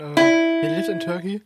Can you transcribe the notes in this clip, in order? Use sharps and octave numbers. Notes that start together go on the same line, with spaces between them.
E4